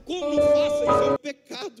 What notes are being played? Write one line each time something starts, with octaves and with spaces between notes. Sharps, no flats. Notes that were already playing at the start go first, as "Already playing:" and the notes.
D4
D5
C#3 B5 D#6